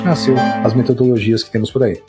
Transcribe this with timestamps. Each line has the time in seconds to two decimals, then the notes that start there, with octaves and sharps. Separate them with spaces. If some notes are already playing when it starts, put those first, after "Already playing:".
Already playing: A2 A3 C4
0.35 D5 G5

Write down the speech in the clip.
que nasceu as metodologias que temos por aí.